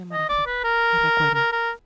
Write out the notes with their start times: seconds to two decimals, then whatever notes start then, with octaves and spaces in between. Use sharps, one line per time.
0.13 D#5
0.29 D5
0.46 B4
0.64 A#4
1.35 A#4
1.52 A#4